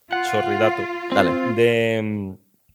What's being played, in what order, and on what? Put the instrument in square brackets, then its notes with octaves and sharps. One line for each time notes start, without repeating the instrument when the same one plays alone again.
[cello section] F4 [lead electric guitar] F#5
[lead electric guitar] C4 [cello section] F4